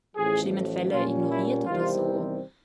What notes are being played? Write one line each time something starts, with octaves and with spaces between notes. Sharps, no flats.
A1 A2 F3 G#4
A#2 G3 A#3 C#4 F4
E4
E2 C3 D#3 G3 C4 F4